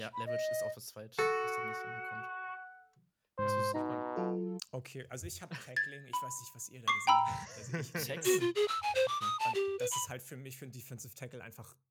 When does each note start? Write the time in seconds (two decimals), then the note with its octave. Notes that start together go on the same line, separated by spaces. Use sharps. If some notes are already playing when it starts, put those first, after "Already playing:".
0.14 B5
0.27 D#5
1.19 F#4 A4 F#5
3.39 G#2 C5
3.74 B2 D#4 A#5
4.16 F#3 F4 A4
5.76 G#6 A6
6.13 B5
6.88 C#6 D6 C7
7.07 G5 A#5 B5 E6
8.25 F#4
8.40 F4
8.55 G#4
8.68 E6
8.83 G#5
8.95 C5
9.08 D6
9.21 D#6
9.40 A5
9.54 G4
9.79 B4
9.91 B5